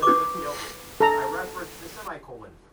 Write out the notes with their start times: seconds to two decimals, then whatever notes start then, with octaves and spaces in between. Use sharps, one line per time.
0.02 B4 C#6 D6
1.00 A4 A#5